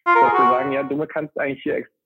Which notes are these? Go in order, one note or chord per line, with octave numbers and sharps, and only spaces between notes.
F4
A#4
G#4
F#4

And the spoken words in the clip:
dass wir sagen, ja, du kannst eigentlich hier